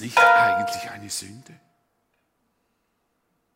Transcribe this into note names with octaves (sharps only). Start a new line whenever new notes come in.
A#4 B4 F5